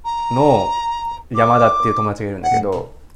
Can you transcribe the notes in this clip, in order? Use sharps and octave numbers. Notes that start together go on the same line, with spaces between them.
A#5
D6
F#5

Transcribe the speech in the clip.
の山田っていう友達がいるんだけど、